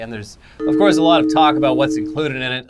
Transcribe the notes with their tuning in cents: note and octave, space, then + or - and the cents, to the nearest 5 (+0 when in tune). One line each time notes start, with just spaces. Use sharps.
D#4 +0 A4 +0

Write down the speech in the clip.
And there's, of course, a lot of talk about what's included in it.